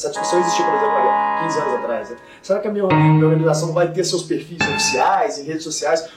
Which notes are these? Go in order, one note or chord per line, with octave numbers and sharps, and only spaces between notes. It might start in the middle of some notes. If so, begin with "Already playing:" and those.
G#3 C#4 G#4 B4 G#5 A#5
D#3
A5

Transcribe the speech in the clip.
Essa discussão existia, por exemplo, há 15 anos atrás. Né? Será que a minha, minha organização vai ter seus perfis oficiais em redes sociais?